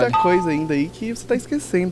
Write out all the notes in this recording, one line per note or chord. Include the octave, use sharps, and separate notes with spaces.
A5 D#6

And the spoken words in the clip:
muita coisa ainda aí que você tá esquecendo,